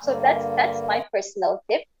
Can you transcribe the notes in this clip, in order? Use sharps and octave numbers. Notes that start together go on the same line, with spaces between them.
G2 D3 G3 A#3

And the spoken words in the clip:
So that's that's my personal tip.